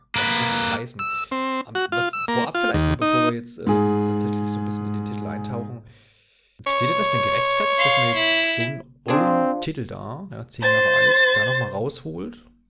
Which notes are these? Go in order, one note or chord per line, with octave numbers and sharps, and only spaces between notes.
A#3 B4
E6
C4
F#4
F4
E6
A#3
F4
D#2
D#4
G#2 G#4
C#5
F5 C6
E4
F3 C4 D4 G#4
C5 A6